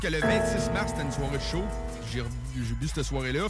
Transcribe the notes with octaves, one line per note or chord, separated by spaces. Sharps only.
E2 B2 A3 A#3 E5 G#6